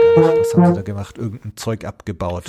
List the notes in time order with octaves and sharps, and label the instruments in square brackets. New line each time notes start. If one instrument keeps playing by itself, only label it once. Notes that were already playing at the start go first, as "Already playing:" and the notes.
Already playing: [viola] A#4
[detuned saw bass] E3
F3